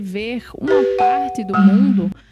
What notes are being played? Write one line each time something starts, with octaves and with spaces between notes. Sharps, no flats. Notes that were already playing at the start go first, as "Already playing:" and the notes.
G4 B4
F#5
G3 G#3